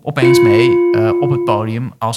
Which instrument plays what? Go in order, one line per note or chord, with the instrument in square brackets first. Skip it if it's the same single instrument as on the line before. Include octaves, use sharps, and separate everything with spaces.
[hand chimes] F4 C#7